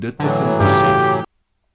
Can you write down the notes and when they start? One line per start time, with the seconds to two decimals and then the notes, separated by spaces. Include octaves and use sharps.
0.20 A2 D3 E3 F#3
0.60 G2 C#3 G4